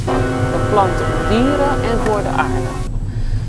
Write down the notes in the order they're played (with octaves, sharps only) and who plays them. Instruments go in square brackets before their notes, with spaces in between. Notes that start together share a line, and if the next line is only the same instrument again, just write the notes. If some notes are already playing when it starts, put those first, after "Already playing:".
[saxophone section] E2 D#3 E3 [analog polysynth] C3 C4 F#4